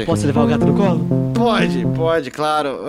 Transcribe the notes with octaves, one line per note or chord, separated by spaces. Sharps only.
G#2
A#3
F3
C3
C3
A#3
F3
C3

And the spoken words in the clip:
Eu posso levar o gato no colo? Pode, pode, claro.